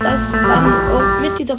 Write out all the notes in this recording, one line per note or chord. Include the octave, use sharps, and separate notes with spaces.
A3
A3
G3
E3
G3
G3